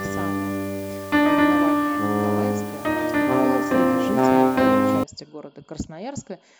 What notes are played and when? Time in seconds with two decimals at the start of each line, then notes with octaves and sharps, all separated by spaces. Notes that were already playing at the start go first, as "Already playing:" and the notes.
Already playing: G2 D4
1.12 D4
1.26 D#4
1.38 D4
1.99 G#2
2.85 A#2 D#4
3.14 D4
3.27 C3
3.71 A#2 C4
4.14 C3
4.57 G#2 C4